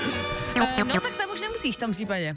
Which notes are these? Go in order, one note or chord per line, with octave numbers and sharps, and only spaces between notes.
B3
A#3
G#3
F#3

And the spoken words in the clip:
no, tak tam už nemusíš v tom případě.